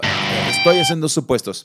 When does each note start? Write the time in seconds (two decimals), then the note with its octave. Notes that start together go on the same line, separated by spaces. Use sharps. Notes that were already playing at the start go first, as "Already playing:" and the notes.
0.04 D2 G2
0.50 G5